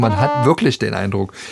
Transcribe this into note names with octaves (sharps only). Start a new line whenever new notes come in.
C4
D#4
D4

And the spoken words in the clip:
Man hat wirklich den Eindruck,